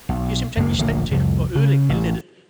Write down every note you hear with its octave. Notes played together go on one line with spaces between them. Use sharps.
B1
F#1 D2 G#3 A#3
D1 A#1 A#3
C2 F2
C#3
A1